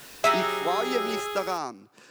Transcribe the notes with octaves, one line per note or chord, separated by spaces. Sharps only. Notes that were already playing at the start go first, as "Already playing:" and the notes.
F#3 D#4 G4 G#4 E5 E6